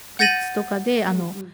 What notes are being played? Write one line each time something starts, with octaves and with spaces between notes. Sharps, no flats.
F#5 G6 A6 A#6 D#7 F#7